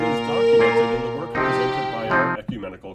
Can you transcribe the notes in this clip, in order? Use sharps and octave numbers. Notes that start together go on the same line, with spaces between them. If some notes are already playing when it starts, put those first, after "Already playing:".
Already playing: A#2 A#3 F4 A#4
A#2 A#3 F4
C3 F3 C4 D#4 G4
C3 F3 C4 D#4